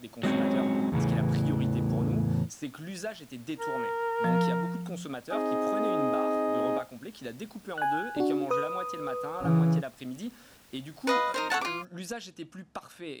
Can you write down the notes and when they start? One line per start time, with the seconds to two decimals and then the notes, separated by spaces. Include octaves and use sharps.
0.23 F#3 G#3 C4 C#4
0.92 E2 A2 C#3 E3
3.59 A#4
4.24 F3
5.31 C4 D#4 G#4 D#5
7.78 G#5 F#6
8.17 D4 F#4
8.50 B4 D#6
9.42 C#3 E3
11.07 B4 D#5 F5
11.34 D#4 A#4 C5
11.50 A4 C#5 F#5 A5
11.61 F4 D6